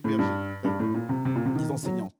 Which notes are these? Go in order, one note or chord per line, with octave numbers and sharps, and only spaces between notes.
A2
G2
G2
A2
A#2
C3
C3
A#2
C3
D#3
F#3